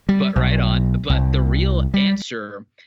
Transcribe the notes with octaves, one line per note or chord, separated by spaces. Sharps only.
G3
B1
C2
G3